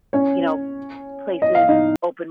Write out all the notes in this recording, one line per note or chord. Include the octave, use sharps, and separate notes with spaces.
C#4 C#5
D#5
F5
D#4 D#5